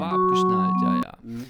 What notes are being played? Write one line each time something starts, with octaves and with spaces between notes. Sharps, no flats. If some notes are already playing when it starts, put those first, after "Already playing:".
Already playing: F#3
F#4 C#6
F#3
F#3
B3